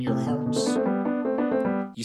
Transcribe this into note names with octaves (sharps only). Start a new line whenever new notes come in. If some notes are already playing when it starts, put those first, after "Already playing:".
A2 C3
B2 D3
B2 D3
A3 C4
B3 D4
A3 C4
G3 B3
B3 D4
A3 C4
B3 D4
A3 C4
G3 B3